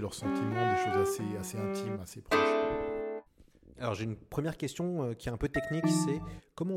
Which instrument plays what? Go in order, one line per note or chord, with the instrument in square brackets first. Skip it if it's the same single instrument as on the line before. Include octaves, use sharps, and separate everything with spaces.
[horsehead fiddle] G3 C#4
F#4 F#5
G4
F#3
G3
[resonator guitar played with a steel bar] A3 C4 D4 E4 G#4 A4
[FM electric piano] E5 A#6
D#3 F3 D#4 A5 D6
G1